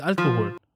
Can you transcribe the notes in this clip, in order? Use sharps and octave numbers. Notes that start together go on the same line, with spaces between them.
F3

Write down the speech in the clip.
Alkohol.